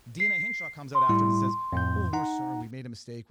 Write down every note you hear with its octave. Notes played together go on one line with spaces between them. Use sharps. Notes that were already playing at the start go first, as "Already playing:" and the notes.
C7
C6
A2 G3 E4
F2 A2 G6
D#4 F#5 A#5